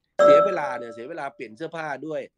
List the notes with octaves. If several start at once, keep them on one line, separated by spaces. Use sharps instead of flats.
D5 E6